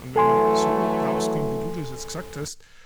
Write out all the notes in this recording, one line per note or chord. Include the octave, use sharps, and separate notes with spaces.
E3 F#3 A3 A4 G#5 C6